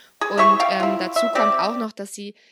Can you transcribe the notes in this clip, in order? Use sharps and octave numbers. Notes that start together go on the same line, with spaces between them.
G#4
E3 G#4 E5 C#6
G3 F5 G5
E4 F4
E5
C4 G4 D5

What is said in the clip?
Und ähm, dazu kommt auch noch, dass sie